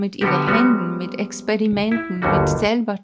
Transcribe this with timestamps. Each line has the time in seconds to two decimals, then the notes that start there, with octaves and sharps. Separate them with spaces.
0.21 D3 G3 B3 F#4 G4
0.47 F3 G3 G#3 B3 C#4 F#4
1.92 E4
2.22 G1 D#2 D3 F#3 G3 F#4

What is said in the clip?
mit ihren Händen, mit Experimenten, mit selber